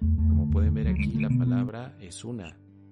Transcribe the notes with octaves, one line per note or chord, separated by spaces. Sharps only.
E2 A3
E2 A3
D3
E2
D3
D2 F#3
D3 G#3
D3 A3
B2 B3
B3